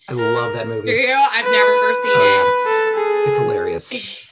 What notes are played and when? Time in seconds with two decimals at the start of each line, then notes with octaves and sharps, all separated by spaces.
0.19 A#4
1.43 B4
2.04 B4
2.66 A4
2.96 G#4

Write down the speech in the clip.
i love that movie Do you? I've never seen oh it. yeah it's hilarious